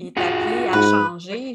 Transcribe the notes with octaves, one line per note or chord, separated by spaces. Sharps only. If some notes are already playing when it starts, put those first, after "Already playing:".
F4 F#4 G#4
G#2 B4